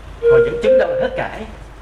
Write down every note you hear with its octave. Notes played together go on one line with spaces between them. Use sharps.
A#4
C5